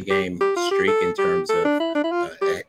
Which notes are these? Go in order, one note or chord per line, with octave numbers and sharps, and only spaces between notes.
G4
G4
F4
G4
A4
G4
A4
D4
E4
D4
E4
F4
G4